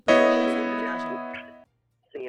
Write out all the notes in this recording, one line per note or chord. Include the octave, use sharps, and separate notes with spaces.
B3 E4 C#5 D#5